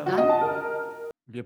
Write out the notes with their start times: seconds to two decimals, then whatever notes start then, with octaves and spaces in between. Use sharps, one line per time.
0.06 F#4
0.18 D#5
0.29 A5
0.41 A#4